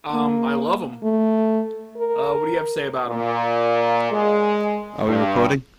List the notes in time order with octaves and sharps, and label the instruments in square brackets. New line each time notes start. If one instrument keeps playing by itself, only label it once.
[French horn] A#3
A3
A#4
[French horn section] A#2
G#3
G2